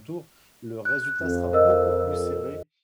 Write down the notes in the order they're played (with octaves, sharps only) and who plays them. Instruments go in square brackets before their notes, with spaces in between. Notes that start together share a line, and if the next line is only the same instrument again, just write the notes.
[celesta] F#6
[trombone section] F2
[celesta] A#4 D#5 E6